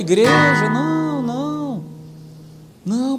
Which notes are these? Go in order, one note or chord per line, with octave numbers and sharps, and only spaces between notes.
D#3 B3 F#4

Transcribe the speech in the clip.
igreja, não, não. Não,